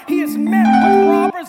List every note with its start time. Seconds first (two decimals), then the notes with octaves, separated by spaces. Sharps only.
0.08 D4
0.28 A3
0.47 A3
0.65 C4 G5
0.73 F#5
0.81 G4 G5
1.02 D4